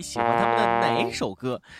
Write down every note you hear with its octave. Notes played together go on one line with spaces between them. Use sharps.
A#2